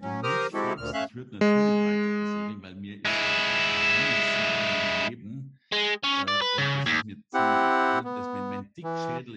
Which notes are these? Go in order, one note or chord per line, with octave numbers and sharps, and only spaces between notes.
F#3 C#4
G4 A#4 C5 A#5 D#6 F6
G#3 C4 E4 F#4 G4 A4
D2 A#2 F6
A3 C#4 E5 F5 F#6
G#3
G#3 E4
G#3
C#4
D5
B4
C#3
D#2
C4 E4 G4 F#5
B3
E3